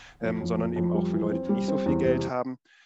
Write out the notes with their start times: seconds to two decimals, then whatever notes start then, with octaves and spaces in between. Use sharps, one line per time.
0.23 F2
0.41 F2
0.59 F2
0.76 F2
0.95 G3
1.13 E3
1.31 C4
1.49 G3
1.68 C4
1.86 E2
2.04 C3